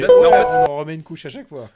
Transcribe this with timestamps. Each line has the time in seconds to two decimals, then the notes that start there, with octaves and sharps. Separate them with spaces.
0.09 B4
0.33 F#5